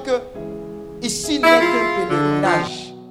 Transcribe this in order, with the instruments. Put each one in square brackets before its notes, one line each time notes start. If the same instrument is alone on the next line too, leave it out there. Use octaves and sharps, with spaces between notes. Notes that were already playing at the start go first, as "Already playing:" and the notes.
[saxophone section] E4
F4
D3
F3